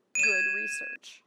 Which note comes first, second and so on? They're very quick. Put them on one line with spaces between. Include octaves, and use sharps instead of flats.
D#7 E7 G#6